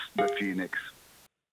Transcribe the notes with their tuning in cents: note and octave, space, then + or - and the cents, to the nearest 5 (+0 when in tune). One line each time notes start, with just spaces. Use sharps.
G#4 -40 F5 +0